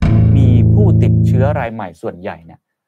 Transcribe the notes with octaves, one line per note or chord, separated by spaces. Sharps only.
E2 A2